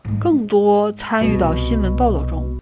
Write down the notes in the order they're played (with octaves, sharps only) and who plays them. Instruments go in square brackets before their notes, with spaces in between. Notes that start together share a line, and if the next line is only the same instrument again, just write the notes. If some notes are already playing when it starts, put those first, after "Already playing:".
[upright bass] G#2 G#3
[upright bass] C2 [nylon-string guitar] B2